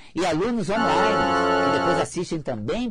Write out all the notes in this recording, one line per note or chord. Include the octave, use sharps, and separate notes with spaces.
F#2 F3 C#4 A4 F6 F#6